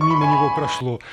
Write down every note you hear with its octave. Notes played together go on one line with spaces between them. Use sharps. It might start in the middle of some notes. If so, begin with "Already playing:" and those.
C#6
B5
G#5
B5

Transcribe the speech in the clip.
мимо него прошло,